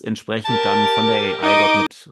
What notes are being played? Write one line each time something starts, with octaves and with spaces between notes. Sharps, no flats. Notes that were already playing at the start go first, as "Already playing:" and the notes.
G4 A#4 A5
D#4 D#5 D6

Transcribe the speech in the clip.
entsprechend dann von der AI dort mit